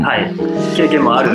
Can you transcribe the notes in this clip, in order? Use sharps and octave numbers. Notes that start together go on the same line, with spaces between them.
F3 G3
D4 E4 G#4 A#4
D#3 G3 A3 F#4 D#5
A4 D#5
G3 D#4 A4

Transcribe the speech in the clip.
はい。経験もある3。